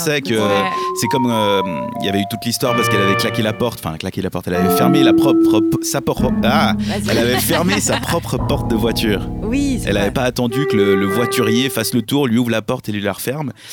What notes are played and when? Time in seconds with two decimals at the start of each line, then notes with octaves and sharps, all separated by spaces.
0.21 C#4
0.41 C6
0.75 F#4
1.03 A#5
1.31 B5
1.56 D5
1.94 F5
2.64 A#2 F#3 D5
4.55 F#3 C#4 A4 F5 F#5 E6
4.80 E4
6.19 D1 G#3 A3
8.37 D#1 A#1 G#2 B3
10.50 G4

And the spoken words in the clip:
sait que c'est comme euh, il y avait eu toute l'histoire parce qu'elle avait claqué la porte, enfin claqué la porte, elle avait fermé la propre sa porte. Ah, elle avait fermé sa propre porte de voiture. Oui, Elle n'avait pas attendu que le, le Ouais. voiturier fasse le tour, lui ouvre la porte et lui la referme.